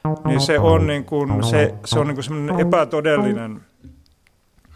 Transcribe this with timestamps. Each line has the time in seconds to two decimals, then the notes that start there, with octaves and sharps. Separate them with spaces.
0.05 D#3
0.25 D#3
0.36 C#3
0.58 G#2
0.67 F#2
1.30 G#2
1.42 A#2
1.55 G#2
1.92 A#2
2.50 F#3
2.55 F3
3.17 G#3